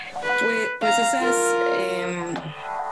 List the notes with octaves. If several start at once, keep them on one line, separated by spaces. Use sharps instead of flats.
B4
F5 A#5
F4 A#4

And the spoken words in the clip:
pues, pues esas em,